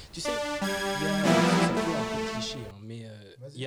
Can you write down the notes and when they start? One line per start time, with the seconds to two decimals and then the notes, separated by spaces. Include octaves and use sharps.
0.25 D4
0.61 G3 G#6
1.23 E3 F3 G3 A#3 B3 E4
1.76 A3